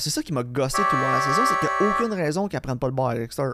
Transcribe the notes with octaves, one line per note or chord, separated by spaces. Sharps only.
G4 C#5 D5 E5